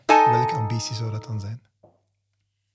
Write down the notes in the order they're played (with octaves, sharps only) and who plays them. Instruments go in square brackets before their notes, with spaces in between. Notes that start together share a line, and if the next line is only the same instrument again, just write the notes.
[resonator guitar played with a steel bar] D#4 A4 D#5 G#5 A5